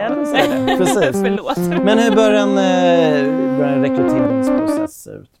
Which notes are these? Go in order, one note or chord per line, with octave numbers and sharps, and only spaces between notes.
D4
D4
C4
G3
F3
C4
F4
D#4
D4
C4
D4
D#4
D4
D#4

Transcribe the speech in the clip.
Eller så är det. Precis. Förlåt. Men hur bör en, eh, bör en rekryteringsprocess se ut?